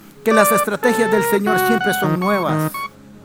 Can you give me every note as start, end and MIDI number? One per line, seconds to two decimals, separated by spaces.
0.31 0.63 74
0.83 1.13 69
1.13 1.37 70
1.47 1.78 66
1.81 2.03 78
2.04 2.15 51
2.22 2.43 85
2.49 2.68 51
2.74 2.86 85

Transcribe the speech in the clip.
que las estrategias del Señor siempre son nuevas.